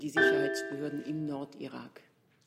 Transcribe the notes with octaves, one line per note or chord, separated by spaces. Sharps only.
E4 G4 G6 A6